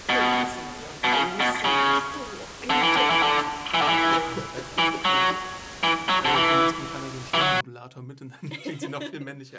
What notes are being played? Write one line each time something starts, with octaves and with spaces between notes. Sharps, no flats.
B2
B2
C#3
B2
C#3
D3
E3
D3
E3
D3
E3
D3
E3
E3
F#3
E3
F#3
D3
E3
E3
F#3